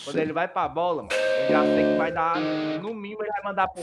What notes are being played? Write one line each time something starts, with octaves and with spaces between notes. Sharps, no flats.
D#4 C5 C#5
D2
D3 D#3 G#3